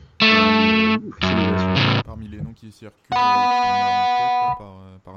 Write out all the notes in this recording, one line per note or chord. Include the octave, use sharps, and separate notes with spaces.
A3
F#2
A2 C#3
F#5 B5